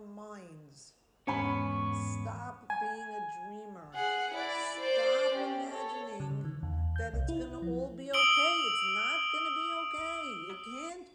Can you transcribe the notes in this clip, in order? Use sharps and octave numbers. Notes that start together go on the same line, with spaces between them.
E2 G#2 B3 C#4 G#5 B5 C#6
G#5
G#4 F#5
E4 D5
C5 D5
C#4 G4
A4 C#5
C#3
D#3
E2
G6
C2
E4
F3
D#6 E6 D7 F#7 G7